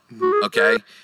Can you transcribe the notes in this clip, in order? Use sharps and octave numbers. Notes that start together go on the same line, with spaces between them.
F#4
G#4
A#4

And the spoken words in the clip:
Mm-hmm. Okay?